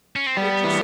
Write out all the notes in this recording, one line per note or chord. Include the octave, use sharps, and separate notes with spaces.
C#4
C4
G3 B3
E3